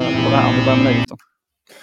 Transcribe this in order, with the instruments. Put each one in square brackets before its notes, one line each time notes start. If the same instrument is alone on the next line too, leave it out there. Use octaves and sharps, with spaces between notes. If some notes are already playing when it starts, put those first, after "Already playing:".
Already playing: [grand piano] G#2 E3 [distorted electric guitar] C3
[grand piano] A#1
A#1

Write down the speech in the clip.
på det här om vi börjar med dig Viktor?